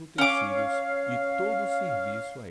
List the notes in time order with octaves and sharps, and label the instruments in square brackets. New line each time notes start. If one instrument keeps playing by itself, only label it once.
[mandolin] C#4 D6 [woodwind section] C#5 F5